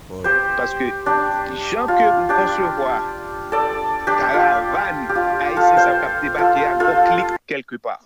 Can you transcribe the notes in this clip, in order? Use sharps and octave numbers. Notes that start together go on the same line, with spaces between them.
G4 C5
D4 G4
F4
D4 G4
A4 D5
D4 G4
F4
G4
F4
F4 A4
C5 F5
F4 A4
F4 A4